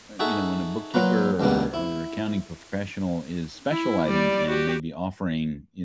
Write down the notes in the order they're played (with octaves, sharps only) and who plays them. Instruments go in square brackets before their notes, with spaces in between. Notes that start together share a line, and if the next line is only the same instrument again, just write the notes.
[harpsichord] D#4 F#4 G#4 A4 E5
A#2 F#3 F4 B4 A#5
C#2 G2 B2 A#3 B3
E4
[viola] E4
G3 D5
F#4 G4